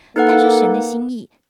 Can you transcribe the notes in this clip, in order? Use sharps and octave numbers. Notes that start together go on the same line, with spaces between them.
A#3 D#4 A4 B4 F#5